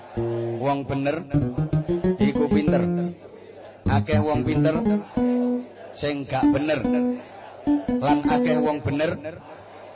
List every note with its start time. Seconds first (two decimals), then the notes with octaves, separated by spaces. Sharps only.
0.17 A#2
1.34 D3
1.41 B2
1.58 D#3
1.73 D#3
1.89 F3
2.04 F#3
2.21 G#3
2.35 B3
2.51 G#3
2.67 F3
3.86 F#2
3.91 G#2
4.12 G#2
4.34 B2
4.46 B2
4.55 D3
4.75 A#3
4.85 G#3
5.17 B3
6.43 D4
6.84 B3
7.67 D4
7.88 B3
8.09 D4
8.25 D4
8.30 B3